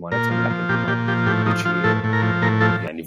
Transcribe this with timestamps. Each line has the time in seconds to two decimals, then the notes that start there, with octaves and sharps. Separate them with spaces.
0.12 A#2 A#4
0.31 F3
0.50 F3
0.69 A#2 G4
0.88 A#2 G4
1.08 F3 G4
1.26 A2 G4
1.46 F3 D#4
1.65 F3 F4
1.84 A2 A4
2.04 A2
2.13 A#4
2.22 F3
2.42 A2 A#4
2.61 F3 A4